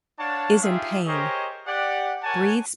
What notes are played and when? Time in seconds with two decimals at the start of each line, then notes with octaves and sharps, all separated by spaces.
0.19 D4 C#5 F5 F#5 A5
0.63 D#4 F4 G4 G#4 E5 F5
1.06 G4 G#4 A#4 C5 C#5 D#5
1.67 G4 D5 F#5
2.24 A#4 C#5 F#5 G#5 A5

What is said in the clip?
is in pain, breathes